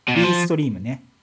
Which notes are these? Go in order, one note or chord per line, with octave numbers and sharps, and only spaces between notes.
B2
A#2
F3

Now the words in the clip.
w ストリームね。